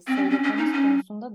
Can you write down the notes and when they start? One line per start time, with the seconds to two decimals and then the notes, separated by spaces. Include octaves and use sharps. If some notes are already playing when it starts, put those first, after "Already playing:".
0.07 C4
0.16 C#4
0.30 C#4
0.44 C#4
0.58 D#4
0.72 C#4